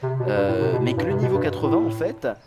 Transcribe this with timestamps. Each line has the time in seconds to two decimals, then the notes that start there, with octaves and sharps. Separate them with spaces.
0.03 C3
0.19 B2
0.36 G2
0.48 A2
0.61 C3
0.73 B2
0.85 A2
0.97 G2
1.10 C3
1.22 B2
1.34 G2
1.58 A2